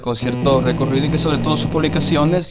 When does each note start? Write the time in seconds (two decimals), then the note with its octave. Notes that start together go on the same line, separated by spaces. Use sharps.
0.22 B2
0.42 F3
0.51 A#1 E3
0.65 E3
0.79 A#2 D#3
0.94 E3
1.08 B1 E3
1.37 A#2
1.65 G1
1.93 F#2 D3
2.16 D3
2.22 D#3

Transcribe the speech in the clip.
con cierto recorrido y que sobre todo sus publicaciones